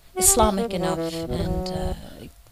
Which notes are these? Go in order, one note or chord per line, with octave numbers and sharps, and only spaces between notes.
F#4
G4
F#4
A#3
G3
F#3
E3
E3
B2
G3
F#3